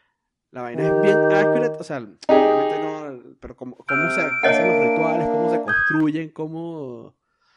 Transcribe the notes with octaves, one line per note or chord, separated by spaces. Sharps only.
D#3 G4
D#4 G4 G#4
C3 E6 F6 G6 D7
A#3 D4 A#4 C#5 D#5 E5 F#5
D#6 G6 G#6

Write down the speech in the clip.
la vaina es bien accurate, o sea, obviamente no, pero cómo, cómo se hacen los rituales, cómo se construyen, cómo